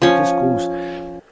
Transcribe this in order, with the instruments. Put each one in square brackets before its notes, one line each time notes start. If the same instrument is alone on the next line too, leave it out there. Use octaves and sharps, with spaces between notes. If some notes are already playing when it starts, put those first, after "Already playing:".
[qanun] F3 C#4